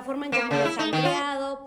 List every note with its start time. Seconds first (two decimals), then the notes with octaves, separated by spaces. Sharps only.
0.32 A#3
0.51 C#3
0.65 E4
0.79 D#4
0.93 D#3
1.05 F4